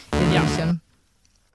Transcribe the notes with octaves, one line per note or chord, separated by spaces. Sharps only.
D2